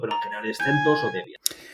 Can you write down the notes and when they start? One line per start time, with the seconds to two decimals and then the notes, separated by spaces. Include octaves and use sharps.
0.11 A#5
0.60 G#5 G6